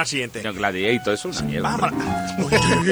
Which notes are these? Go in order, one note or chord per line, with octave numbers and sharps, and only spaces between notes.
F#5
D2
D#2 G#2 C3
F#2 F5 G#5
E1 B1 B4 A5 B5